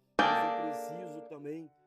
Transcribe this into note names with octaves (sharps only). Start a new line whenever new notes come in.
A#3 D4 G#4 A4 G5